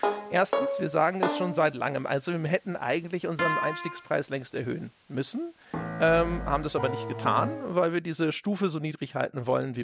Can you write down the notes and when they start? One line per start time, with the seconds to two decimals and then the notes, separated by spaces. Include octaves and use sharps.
0.03 G#3
0.53 C#5
1.23 D4
3.39 F4
5.74 A1
6.08 G#1
6.77 A2 A#4 F#5 B5
7.23 C4 G#4 C#5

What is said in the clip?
Erstens, wir sagen es schon seit langem. Also wir hätten eigentlich unseren Einstiegspreis längst erhöhen müssen, ähm, haben das aber nicht getan, weil wir diese Stufe so niedrig halten wollen wie